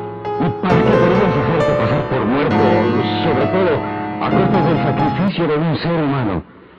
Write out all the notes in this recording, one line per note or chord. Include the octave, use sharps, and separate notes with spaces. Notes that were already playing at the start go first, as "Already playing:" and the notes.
Already playing: A2 F3 G#4
G#4
C2 B2 A3 A4
B4
C5
A4
D5
G#2 F3 A3
E5
D2 C3 E3 G#3 F5
G#5
F5
G#5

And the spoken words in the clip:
¿Y para qué querías hacerte pasar por muerto, sobre todo a costas del sacrificio de un ser humano?